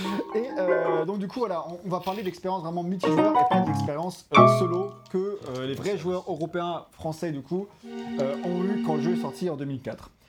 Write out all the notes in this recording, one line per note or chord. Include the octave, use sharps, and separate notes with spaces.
E4 G4 C#6
G5 C6
D4 D#4
F#4 G4 A4 C5 C#5 D#5
F4 F#4 G#4 G#5 C6 D#6
D#4 A#4 C#5
D4 D#4 D#5 A#5
B4 F#5 B5
A#2 F#3 F5 G5 A5 C6
G#2 C#3
B2 G#3 E5 C#6 D6
A#3 G4 F#5 A#5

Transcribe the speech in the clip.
Et euh, donc du coup voilà, on, on va parler de l'expérience vraiment multijoueur et pas de l'expérience euh, solo que euh, les vrais joueurs européens, français du coup, euh, ont eu quand le jeu est sorti en 2004.